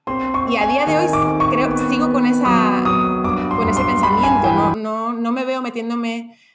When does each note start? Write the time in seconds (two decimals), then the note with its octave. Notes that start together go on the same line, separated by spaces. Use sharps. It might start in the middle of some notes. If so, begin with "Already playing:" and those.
0.07 C4 C6
0.34 C#6
0.48 C4
0.61 G#5
0.87 D#3 G#5
1.13 D6
1.26 C4
1.40 C#6
1.66 B3
2.06 B3
2.45 F#3 D#6
2.85 F#3 D#6
3.24 G2 D6
3.51 C6
3.64 G2
3.77 C6
4.03 G2 B5
4.23 G#5
4.43 E3 G5